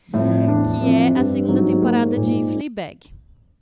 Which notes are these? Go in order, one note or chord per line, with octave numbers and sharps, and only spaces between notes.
F2 A2
E2 D4
F2 C4
G2 G3
G#2 F#3
A#3
A#2